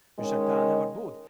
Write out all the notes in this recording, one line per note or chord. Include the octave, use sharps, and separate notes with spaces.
D#3 G#3 C#4